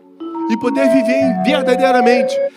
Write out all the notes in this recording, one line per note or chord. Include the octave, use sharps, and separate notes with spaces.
E4
A#5
C#4
E5
E5
F#3
C5
F#5
C5
C#5
C#5